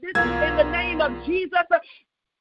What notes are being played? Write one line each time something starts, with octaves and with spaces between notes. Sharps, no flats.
B1 E2 A#3 F4 E6 G#6